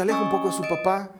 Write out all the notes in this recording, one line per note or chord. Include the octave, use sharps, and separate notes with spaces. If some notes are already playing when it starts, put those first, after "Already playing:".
C#4 D#5 G#5 C#6 E6
D#5 D7